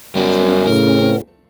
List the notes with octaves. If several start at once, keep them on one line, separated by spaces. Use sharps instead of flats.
F#2 G3 B3 D5
A2 C#3 A#4